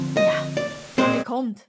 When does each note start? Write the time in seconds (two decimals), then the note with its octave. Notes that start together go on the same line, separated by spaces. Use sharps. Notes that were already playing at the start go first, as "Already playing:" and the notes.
Already playing: D3 F3 C4
0.17 D#5
0.57 D5
0.98 A#2 G#3 C4 C5